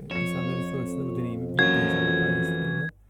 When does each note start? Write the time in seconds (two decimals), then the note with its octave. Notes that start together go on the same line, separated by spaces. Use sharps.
0.11 F2 C#5 C#7 E7
1.59 E3 F#3 A#3 C#4 F5 G#6